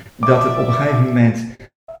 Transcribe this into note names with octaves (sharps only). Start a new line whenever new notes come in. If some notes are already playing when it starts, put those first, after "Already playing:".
D5 E5 D6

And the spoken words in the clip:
dat het op een gegeven moment